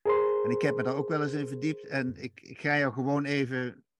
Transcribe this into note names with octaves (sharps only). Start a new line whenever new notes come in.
G#4 A#4 C5 C6